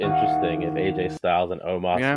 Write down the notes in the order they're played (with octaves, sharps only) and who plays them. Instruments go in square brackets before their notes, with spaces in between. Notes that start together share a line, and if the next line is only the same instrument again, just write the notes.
[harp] D#2 E4 F5 F#5 C#6 D#7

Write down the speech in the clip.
interesting if AJ Styles and Omos yeah.